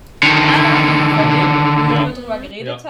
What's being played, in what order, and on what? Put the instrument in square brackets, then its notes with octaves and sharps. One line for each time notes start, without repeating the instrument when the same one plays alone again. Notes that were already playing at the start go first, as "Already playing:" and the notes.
[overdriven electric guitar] D3 D#3